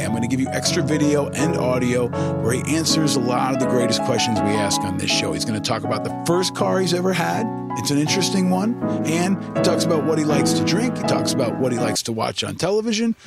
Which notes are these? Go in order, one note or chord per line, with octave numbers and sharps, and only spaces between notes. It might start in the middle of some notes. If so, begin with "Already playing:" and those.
Already playing: F#2 C#3 E3
F#5 A5
D#5 F#5
F#2 C#3 E3 C#5 E5
B4
A4 C#5
F#2 C#3 E3 G#4 B4
F#2 C#3 E3 A4 C#5
D#3 G#3 C#4
E5
D#3 G#3 C#4 B4 D#5
C#5 E5
E5 G#5
F#5 A5
D#3 G#3 C#4 E5 G#5
G#5 B5
G#5 B5
D#3 G#3 C#4 E5 G#5
B2 F#3 C#4 D#5 F#5
F#5 A5
G#5 B5
B2 F#3 C#4 F#5 A5
B2 F#3 C#4 F#5 A5
G#5 B5
B2 F#3 C#4 F#5 A5
A2 E3 G#3 B3 D#4
A2 E3 G#3 B3 D#4 C#5 E5
A2 E3 G#3 B3 D#4 D#5 F#5
A2 E3 G#3 B3 D#4 E5 G#5
D#3 F#3 C#4 D#5 F#5